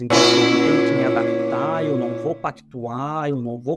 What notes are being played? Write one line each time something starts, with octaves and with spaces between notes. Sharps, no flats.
A#2 C#4 E4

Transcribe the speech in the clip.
Então, assim, eu não tenho que me adaptar, eu não vou pactuar, eu não vou